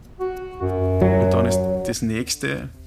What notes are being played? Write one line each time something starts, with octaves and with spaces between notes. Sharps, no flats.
F#4
F#2
F#3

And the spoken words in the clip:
Und dann ist das nächste